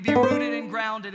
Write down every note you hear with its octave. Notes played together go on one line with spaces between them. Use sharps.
D4
B3
C5
D4